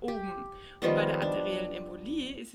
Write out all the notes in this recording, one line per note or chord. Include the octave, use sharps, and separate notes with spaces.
G4
D#3 F3 G3 B3
D4